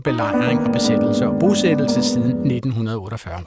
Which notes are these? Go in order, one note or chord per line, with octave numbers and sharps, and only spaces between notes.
D#4
D4
B3
D#3 A#3
G#2
D4
G#3 B3
G#2
D#3
G#2 D4
B3
G#3 D4
B3
G#2
A#3
D3 B3
F2
G#3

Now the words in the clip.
belejring og besættelse og bosættelse siden 1948.